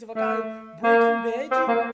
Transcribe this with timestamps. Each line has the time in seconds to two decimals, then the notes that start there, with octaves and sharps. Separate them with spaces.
0.16 A3
0.84 A#3
1.51 C4
1.68 A#3